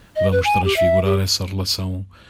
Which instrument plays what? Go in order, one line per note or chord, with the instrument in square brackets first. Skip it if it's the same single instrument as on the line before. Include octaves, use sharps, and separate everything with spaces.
[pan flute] D#5
B4
G#5
G4
E5
G4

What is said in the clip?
vamos transfigurar essa relação